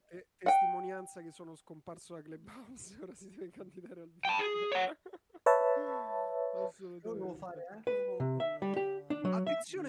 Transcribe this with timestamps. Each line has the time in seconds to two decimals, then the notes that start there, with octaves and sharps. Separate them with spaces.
0.46 F#5 G5
4.25 G5 A5
4.39 G#4
4.72 C#5 F#5
5.46 B4 C#5 E5 A5
7.87 B4
8.20 C3
8.40 E5
8.62 G3
8.76 G4
9.10 D4
9.25 F#3
9.47 E5